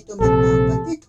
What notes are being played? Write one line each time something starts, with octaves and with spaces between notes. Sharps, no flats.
A#1 C3 A4